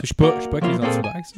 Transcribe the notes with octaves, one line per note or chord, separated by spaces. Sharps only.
A#3 F#4 D5
F3 F#3 A#3 E4 F4
A#2 A#3 C4 G#4 A4
G#5